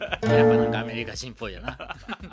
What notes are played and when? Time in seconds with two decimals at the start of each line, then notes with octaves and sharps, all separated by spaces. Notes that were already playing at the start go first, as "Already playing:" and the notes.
0.23 A3
0.26 A#2
0.29 D4